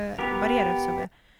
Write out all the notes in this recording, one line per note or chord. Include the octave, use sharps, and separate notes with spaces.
B3 G4 A#4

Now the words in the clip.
barierę w sobie,